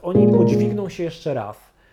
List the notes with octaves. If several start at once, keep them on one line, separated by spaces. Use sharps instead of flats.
A#2 G#3 G#4
A#4
G#4